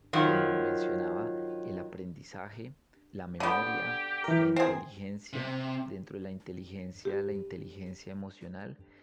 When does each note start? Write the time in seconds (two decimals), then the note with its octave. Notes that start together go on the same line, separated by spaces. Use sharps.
0.13 D#3 F3 F#3
3.40 D3 B3 G4
4.24 E3 A#4
4.56 C4 G#4
5.33 C3
7.05 G4